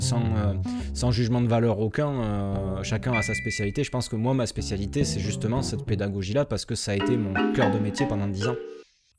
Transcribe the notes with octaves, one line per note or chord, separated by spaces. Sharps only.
C3
F#2
B3
C#2
B1 G3
B6 D7
C#2
E2 D#3 E3 A3
C3 F#3
E1 F#2 E3 B3
C#3
G2 A#2
G#3 D4 G4 G#4
A3 C4 D4 F4 G4 G#4
G3 A#3 C4 C#4 B4 G#5
D4 C#5 G5
F#4 A4 A#4